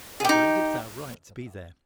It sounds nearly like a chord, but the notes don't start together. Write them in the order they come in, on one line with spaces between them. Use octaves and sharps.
G#4 G4 D#4